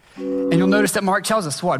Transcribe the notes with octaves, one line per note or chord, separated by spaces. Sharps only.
G3 C#4 F#4 B4
G3 C#4 F#4 B4